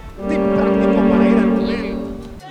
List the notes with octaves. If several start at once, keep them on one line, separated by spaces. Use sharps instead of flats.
G3 A3 A#3 C#4